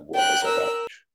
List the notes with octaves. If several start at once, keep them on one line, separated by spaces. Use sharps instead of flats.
G5 F#6
A#4 E6